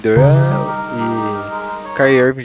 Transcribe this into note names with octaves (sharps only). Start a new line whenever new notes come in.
C#3 D#4
G4
G3 D#4
A#4
D#4
G4
D#4
A#4
G#3
D#4
C#5
G4